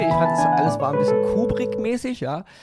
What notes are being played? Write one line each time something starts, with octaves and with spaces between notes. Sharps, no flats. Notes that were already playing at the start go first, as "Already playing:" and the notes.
Already playing: C#3 E3 E5 G#5
B3 B5
A5
D4 G#5
F#5
A2 D5
C#5
G#3 B4
A4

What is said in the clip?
Ich fand, es alles war ein bisschen Kubrick-mäßig, ja.